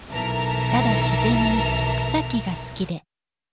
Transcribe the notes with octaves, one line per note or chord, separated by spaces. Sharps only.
B1 E3 A4 A#4 E5 A#5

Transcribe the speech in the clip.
ただ自然に草木が好きで